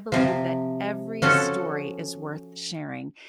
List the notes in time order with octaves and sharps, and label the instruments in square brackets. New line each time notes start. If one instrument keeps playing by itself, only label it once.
[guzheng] C3 F3
F3 C#4 F#4 A4